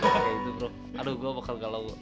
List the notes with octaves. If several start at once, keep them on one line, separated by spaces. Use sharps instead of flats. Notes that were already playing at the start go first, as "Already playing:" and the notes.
B3 A#4 B4 C#5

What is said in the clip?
kayak itu bro aduh gue bakal galau